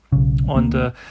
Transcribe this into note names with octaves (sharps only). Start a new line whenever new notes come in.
B1 C#3
D2 A#3